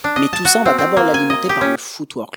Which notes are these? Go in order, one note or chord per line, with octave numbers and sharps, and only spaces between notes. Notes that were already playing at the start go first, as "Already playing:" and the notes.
D4
D#5
A5
F#4
C4
C4
A#3
G#5
D#5
G4
C#4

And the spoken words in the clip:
Mais tout ça, on va d'abord l'alimenter par le footwork.